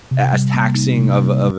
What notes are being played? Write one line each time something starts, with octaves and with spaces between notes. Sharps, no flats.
C3
G3
A#3
D#4
C3
G3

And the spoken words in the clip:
as taxing of, of